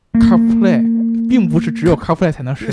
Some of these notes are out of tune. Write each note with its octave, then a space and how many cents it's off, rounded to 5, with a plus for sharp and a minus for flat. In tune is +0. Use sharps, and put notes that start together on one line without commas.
A#3 -30